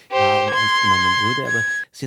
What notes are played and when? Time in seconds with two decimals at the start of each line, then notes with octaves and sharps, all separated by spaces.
0.13 G4 C5
0.51 C6 G#6
1.47 G#6